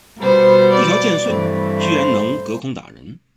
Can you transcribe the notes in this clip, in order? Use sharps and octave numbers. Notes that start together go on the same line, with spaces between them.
B2 G3 B3 C5
D5
G2 E3 A3 C4
C5